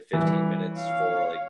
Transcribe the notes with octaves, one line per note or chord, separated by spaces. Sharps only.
E3 G3
C#5 F5